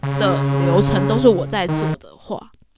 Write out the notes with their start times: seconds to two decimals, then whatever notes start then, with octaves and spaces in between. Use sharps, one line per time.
0.03 C#3
1.68 D#3